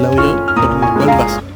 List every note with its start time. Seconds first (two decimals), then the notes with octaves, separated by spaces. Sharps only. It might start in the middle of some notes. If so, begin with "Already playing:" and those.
Already playing: C#4 G#5
0.18 F4 C#6 F6
0.48 F6
0.56 A#2 A#5 D#6
0.82 G#5 C#6
0.96 G#3
1.08 F5 A#5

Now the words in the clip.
layout por el cual vas.